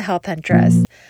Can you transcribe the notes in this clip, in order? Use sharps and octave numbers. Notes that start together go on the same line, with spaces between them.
A#2 F3 A#3